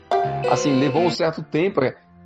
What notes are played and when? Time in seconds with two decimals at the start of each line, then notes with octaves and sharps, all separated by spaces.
0.11 G4 F5
0.25 C#2
0.44 F#4 B4 C5
0.96 A#3 F4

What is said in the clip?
Assim, levou um certo tempo, é,